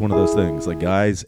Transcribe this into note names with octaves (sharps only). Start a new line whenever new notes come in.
E4 G#4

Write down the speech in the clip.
one of those things like guys,